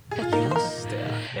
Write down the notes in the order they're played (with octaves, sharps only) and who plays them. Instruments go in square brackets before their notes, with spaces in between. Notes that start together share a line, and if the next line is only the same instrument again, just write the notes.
[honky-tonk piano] G#4
F4
[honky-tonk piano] A#3 D#4 [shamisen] A#4
[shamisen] C5
A#4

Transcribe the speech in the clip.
hette katten. Just det. Ja.